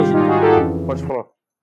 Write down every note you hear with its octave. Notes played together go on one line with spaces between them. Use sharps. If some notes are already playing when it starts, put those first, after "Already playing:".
Already playing: G#2 D#3 G3 F4 G4
D#4 F4
F#4 G#4
G4 A4
F2 C#3 E3